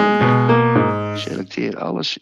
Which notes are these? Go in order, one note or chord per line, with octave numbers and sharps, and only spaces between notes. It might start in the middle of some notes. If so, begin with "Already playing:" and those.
Already playing: G#3
B2
A#3
G#2